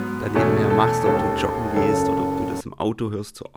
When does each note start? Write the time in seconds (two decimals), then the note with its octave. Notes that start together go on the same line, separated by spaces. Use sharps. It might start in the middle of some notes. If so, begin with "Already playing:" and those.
Already playing: G#2 F#3 B3
0.35 E2 B2 A3 C#4
0.70 A4
1.06 D#2 D#3 G#3 C#4 A4
1.17 A4
1.76 F#1 F#2 C#3 A4